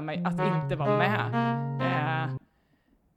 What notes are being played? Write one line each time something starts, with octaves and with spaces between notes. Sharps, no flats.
F3
D#3 F#3
C#3
C#3
C3 G#3
A#2
C3 A#3
C#3
C3 C4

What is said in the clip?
mig, att inte vara med. Eh,